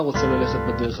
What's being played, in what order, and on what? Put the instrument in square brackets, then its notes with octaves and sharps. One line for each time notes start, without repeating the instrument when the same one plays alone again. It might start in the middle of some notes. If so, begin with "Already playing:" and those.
[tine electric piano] C#2 G#2 C3 [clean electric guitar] G3 B3 F4 [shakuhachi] A4